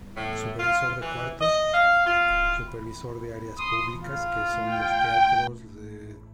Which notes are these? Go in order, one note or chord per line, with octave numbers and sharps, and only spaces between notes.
A2
F4
E3
D#5
F5
F4
C6 D#6
F4
G5